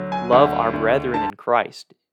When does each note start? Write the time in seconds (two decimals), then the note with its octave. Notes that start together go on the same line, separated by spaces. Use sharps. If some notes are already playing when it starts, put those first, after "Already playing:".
Already playing: D2 F#3
0.12 G#5
0.32 D2 F#5
0.73 D2
1.14 D3 A5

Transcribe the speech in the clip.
love our brethren in Christ.